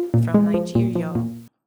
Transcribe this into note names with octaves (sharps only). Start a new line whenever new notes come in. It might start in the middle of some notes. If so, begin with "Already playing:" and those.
Already playing: F4
A#2
G#3
F3
A#2
F3
A#2